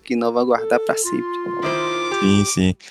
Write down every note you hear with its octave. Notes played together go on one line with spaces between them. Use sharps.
A4
F4 C6
D#3 E4 C5 D6
G4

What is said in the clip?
que nós vamos guardar pra sempre. Sim, sim.